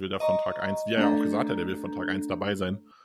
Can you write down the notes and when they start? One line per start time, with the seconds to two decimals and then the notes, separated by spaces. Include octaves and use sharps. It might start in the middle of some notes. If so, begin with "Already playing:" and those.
0.20 D#5 A#5 C#6
0.97 A3 D4 A4 A#5 G6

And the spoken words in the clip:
will da von Tag eins, wie er ja auch gesagt hat, er will von Tag eins dabei sein,